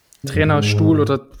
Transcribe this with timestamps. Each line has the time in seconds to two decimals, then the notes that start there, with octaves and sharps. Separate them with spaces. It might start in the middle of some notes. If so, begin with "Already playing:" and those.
0.24 C#3
0.34 F#2
0.44 G#2